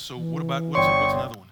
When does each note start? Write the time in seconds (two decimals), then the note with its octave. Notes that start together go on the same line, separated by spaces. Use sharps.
0.16 E3
0.75 G1 C#5 D5 G5 C6 C#6